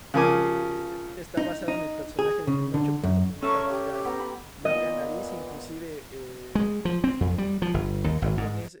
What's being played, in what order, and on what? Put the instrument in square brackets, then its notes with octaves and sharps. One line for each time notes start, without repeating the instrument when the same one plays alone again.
[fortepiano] C#3 F3 A#4 G#5 D6
[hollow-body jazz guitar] D#4
D#4
G#4
C#3
D3
F#2
[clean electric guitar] C#4 E5 [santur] A4 A#5 [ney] C#6
[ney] G4
[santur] B3 A#5
G5 B5
[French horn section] A#2 B3 [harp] D#5
[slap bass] G#3
F3
C4
F2
G3
F3
G1
D#2
G#1
G#2